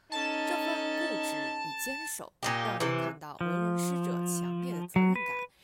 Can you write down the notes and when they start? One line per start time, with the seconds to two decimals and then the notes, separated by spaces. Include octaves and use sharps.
0.12 C#4 D#4 A4 A5
2.43 A#2 D#4 G4
2.80 C3 E3
3.41 F3
4.96 F#3
5.16 B4